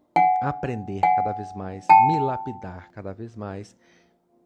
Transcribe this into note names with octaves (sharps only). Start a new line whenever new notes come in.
F#5 G#5
F#5 G#5
G5 A5